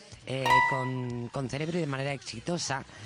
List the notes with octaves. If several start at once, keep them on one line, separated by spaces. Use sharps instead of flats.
A#5 B5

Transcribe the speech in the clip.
eh, con, con cerebro y de manera exitosa